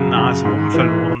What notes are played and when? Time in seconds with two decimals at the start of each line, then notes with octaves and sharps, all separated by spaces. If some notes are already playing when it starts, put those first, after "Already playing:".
Already playing: F#2 C#3 F#3
0.17 C#3
0.45 G#2
0.74 E3